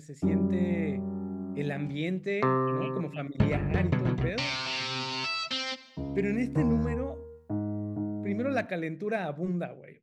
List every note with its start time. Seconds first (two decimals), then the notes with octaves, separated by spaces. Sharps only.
0.22 F#2 G3
2.42 C3
3.40 G#2 D3 F3
3.51 G1 C#2 G2
3.74 F2 D#3 F#3
3.92 B2 D3 F#3 G3
4.05 B2 D3 F#3
4.18 C2 B2
4.38 C3
4.67 C3
5.25 E5
5.52 C4
5.97 C#2
6.55 D#2
6.91 A#4
7.50 G#2
7.96 G#2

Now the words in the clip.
se siente el ambiente, ¿no? Como familiar y todo el pedo. ujú. Pero en este número, primero la calentura abunda, güey.